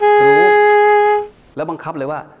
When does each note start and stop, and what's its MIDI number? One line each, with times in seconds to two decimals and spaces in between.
0.01 1.23 68